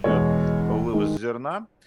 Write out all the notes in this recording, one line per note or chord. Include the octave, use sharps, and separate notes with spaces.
E2 B2 G#3 C#5
D#3 G#3